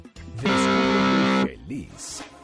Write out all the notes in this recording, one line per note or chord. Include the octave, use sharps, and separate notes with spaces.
G3 C4